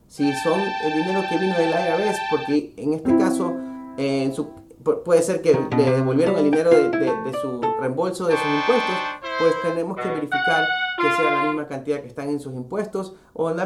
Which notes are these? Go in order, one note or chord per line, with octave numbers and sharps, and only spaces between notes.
G5 A5
C4 E4
D#3
B2
C3
G3
G5
F4
E4
A3
D5
A4
D4 D#4 C5 G5 A5 C#6
E4 C5
B2
F#5
F4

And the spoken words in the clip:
Si son el dinero que vino del IRS, porque en este caso puede ser que le devolvieron el dinero de, de, su reembolso de sus impuestos, pues tenemos que verificar que sea la misma cantidad que están en sus impuestos o la